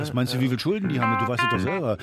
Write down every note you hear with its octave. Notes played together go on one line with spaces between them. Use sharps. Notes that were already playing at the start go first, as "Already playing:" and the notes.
B1
C4
F4
F#2
G3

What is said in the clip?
Was meinst du, wie viel Schulden die haben? Du weißt es doch selber.